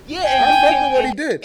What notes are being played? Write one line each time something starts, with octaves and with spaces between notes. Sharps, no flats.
G5 G#5